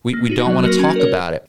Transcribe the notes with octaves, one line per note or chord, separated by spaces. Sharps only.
A#3
D#4 F#4
F#3
A#3 F#4 A#4
C#4
A#4 C#5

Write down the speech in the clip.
We, we don't want to talk about it.